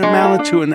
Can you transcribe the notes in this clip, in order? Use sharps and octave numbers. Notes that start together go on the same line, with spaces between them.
G#3 D4
F4 A4
D4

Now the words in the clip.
amounted to an